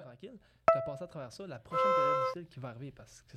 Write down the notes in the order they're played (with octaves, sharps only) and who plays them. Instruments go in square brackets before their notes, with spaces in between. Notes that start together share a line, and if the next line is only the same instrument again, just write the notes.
[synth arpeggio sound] E5
[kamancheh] C5 [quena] E6